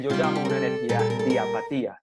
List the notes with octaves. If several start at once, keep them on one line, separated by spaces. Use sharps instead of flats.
C3 G3 F4
F4
G4
A#4
A4
A#2 G3 A4
A4
A#4
A4
A#4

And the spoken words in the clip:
yo llamo una energía de apatía.